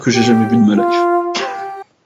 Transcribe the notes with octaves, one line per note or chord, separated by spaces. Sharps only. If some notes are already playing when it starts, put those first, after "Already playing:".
G4
F4
G4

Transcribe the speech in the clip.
que j'ai jamais vu de ma life.